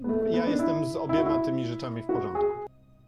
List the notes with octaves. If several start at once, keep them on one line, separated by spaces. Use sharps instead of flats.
B3
A3
A3
B3
D4
E4
E4
F#4
E4
F#4
G#4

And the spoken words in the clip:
ja jestem z obiema tymi rzeczami w porządku.